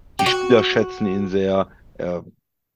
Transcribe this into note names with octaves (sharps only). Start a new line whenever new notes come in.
G4
F#4